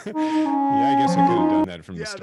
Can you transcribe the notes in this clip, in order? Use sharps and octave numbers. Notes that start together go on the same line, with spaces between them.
D#4
D#4
C#4
F3
C#4
F4
D#4